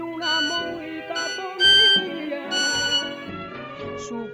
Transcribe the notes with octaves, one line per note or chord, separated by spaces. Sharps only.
F#6
F#6
G6
F#6